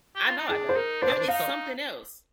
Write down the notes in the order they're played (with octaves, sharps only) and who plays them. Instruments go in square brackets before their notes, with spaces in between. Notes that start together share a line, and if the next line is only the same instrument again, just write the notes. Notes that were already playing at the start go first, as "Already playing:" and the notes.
[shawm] G4
F4
D#4
[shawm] D4 [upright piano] G#4
[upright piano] C5
[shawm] D#4 [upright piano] A#4
[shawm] D4 [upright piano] C5
[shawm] D4
[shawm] D#4 [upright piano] F5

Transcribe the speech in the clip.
I know I don't. There was is talk- something else.